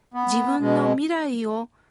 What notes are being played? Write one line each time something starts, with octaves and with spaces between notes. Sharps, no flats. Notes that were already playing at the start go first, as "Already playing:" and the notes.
B3
B2 G#3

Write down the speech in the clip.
自分の未来を